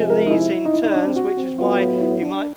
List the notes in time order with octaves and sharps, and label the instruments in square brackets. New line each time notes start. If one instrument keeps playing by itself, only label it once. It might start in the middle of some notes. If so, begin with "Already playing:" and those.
Already playing: [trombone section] C3 F3 G#3
[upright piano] A#4
D#4
E4
D#4
E4
D#4
D4
C4
F#4
C4
[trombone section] A2 F#3 B3 [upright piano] F4
[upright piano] E4
D4